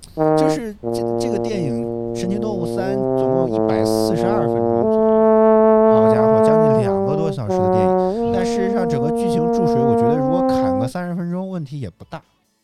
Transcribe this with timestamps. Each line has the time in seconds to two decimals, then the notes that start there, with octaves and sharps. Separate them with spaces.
0.18 D#3
0.84 A#2
1.51 A#2
2.84 C3
3.50 A2
4.16 A#2
4.83 A3
6.16 A3
6.82 G3
7.49 F#3
8.15 A#3
10.15 C4